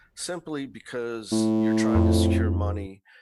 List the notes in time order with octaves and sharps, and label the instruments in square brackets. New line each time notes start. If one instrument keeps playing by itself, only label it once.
[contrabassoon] A2
[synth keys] F2